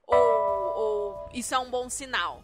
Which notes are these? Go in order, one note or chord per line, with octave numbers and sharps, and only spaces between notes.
D5 E5 B5